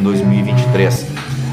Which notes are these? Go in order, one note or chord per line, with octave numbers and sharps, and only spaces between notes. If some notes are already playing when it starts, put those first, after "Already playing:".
C3
B2
B2
B2